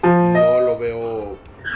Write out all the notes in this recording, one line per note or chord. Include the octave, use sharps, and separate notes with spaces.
F3
D#5